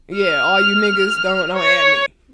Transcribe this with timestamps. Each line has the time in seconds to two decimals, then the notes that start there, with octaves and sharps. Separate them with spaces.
0.18 F6
1.54 C#5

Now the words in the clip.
Yeah, all you niggas don't don't add me